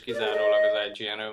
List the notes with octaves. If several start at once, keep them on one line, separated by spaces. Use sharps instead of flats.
A#4
D5
A4
G#4
D#5